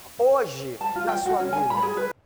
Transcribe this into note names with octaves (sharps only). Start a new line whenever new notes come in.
A5
F4
G5
F#4
C#4
G#5
B5
G#4
B4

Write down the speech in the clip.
hoje na sua vida?